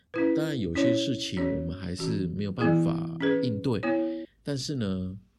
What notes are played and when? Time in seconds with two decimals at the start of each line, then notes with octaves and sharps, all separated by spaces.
0.14 C#4 E4 B4
0.75 C#4 E4 C#5
1.37 C#4 F#4 C#5
1.98 E3 C#4 F#4
2.59 E3 B3 E4 G#4
3.21 C#4 G#4 B4
3.83 B3 E4 C#5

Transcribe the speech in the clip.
当然，有些事情我们还是没有办法应对，但是呢，